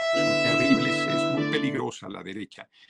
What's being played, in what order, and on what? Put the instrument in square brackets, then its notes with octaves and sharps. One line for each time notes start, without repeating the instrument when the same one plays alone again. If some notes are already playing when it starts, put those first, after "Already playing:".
Already playing: [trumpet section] E5
[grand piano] D3 B3 E4
D3 B3 E4
[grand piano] D3 B3 E4 [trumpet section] E5
[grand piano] D3 B3 E4 [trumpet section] E5
[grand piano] D3 A3 E4 [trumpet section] D5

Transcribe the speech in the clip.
Son terribles, es muy peligrosa la derecha.